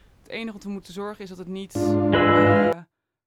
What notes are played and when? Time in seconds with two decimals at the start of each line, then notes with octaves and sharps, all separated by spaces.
1.75 G#2 D4 F4
2.13 G#3 B4 E6
2.47 F5